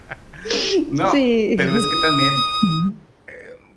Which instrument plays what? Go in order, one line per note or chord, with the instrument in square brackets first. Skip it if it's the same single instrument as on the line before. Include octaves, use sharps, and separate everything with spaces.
[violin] D#6